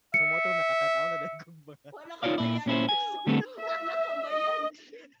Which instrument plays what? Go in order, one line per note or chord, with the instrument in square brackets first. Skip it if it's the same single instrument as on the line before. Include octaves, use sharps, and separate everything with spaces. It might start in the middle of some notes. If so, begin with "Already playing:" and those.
[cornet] E5 [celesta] C#7
[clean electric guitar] D#4 F4 G#4 C#5 D5 F5
A#2 E4
A#2 C#4 E4 C5
G#5
D3 G3 A3 B3 C4 A4
[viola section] E5
D#5